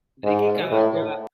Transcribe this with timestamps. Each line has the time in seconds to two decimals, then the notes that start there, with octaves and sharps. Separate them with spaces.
0.24 G#2
0.71 A2